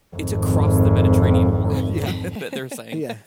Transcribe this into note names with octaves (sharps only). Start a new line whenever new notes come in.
G#1 F2